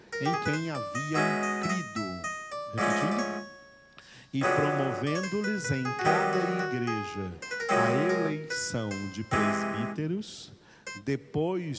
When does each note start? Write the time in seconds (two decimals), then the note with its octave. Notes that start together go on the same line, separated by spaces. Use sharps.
0.13 A#4
0.26 G4
0.33 G#4
0.46 B4
0.53 C5
0.75 D5
0.95 D#5
1.15 B2 G#3 C#4 E5
1.43 D#5
1.63 E5
1.69 D#5
1.96 E5
2.24 D#5
2.52 D5
2.78 G#2 F3 A3 C#4 D5
2.90 D#5
3.00 D5
3.11 D5
3.19 C#5
4.41 F2 C#3 F#3 B3 D4
5.07 D5
5.15 C#5
5.23 C5
5.44 B4
5.64 B4
5.85 G#4
5.99 F#4
6.05 G2 D#3 F#3 B3 G4
6.33 F#4
6.59 F#4
6.87 G#4
7.42 C5
7.51 B4
7.60 A#4
7.69 F#2 C#3 F3 G#3 C4 A4
8.09 A#4
8.50 B4
8.91 C5
9.31 C3 E3 G#3 C4
10.87 C5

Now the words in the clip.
em quem haviam crido. Repetindo? E promovendo-lhes em cada igreja a eleição de presbíteros, depois